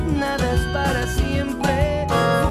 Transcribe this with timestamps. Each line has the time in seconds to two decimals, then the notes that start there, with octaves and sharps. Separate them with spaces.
0.16 G#5
0.51 E2 A2 D3 F#4 G6
1.61 C#2 D3 D4 F#4 G#5
2.10 E3 A#3 C#4 G#4 A#4 G#6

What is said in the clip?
nada es para siempre.